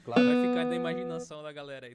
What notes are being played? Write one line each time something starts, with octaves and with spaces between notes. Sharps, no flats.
B3